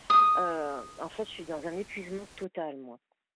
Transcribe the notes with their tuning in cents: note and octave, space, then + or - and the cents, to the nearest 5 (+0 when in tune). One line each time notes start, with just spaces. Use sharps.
D#6 -5